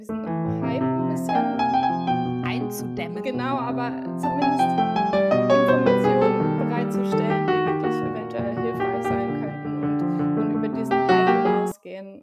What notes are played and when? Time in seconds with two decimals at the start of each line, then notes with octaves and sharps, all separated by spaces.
0.09 A3
0.26 E3
0.45 A2
0.62 C3
0.81 C3
0.98 F3
1.16 C3
1.29 G#5
1.35 A#3 G5
1.53 C3
1.59 G#5
1.71 C3 G5
1.83 G#5
1.89 F3
2.07 B2 G5
2.25 B2
2.43 B2
2.61 G#3
2.79 B2
2.97 G#3
3.15 G#3
3.34 B2
3.52 C3
3.69 C3
3.88 C3
4.06 F3
4.23 C3 A5
4.41 C3 G#5
4.59 F3 G5
4.78 A3 G5
4.95 G3 G#5
5.13 G3 D5
5.31 B2 D#5
5.50 G3 C#5
5.68 B2 C5
5.85 G3 B4
6.04 B2 G#4
6.21 G3 A4
6.40 D#3
6.58 A#3
6.76 G3
6.94 G3
7.12 D#3 A4
7.29 D#3 G4
7.48 D#3 F#4
7.66 D#3 G4
7.84 A#3 F#4
8.02 A#2
8.20 A#3
8.38 A#2
8.57 A#2 F#4
8.74 A#2
8.80 G4
8.93 A#3
9.05 G4
9.10 A#2
9.28 D3
9.47 D3
9.64 D3
9.83 D3
10.01 F3
10.19 D3
10.37 A3
10.55 A3
10.73 C3
10.91 C3 G4
11.09 F#3 F#4
11.27 A#3 G4
11.45 F#3 G#4